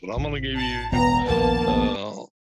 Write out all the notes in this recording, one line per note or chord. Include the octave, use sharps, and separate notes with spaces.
A1
A5
E1 B3 A#5
A#1 D#2 A#3 A5